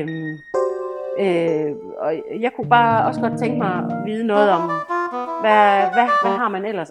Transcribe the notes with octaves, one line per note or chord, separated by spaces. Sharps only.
A#6
F#4 G4 C5 D5
A4
D3
B4
A#2
D#4
A#3
D#3
D4
F3
A#3
F5
C#4
E4
D5
F4
B3
E4
C5
F#4
F#5
D5
G3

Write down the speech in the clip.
Øhm, øh, og jeg kunne bare også godt tænke mig at vide noget om, hvad, hvad, hvad har man ellers?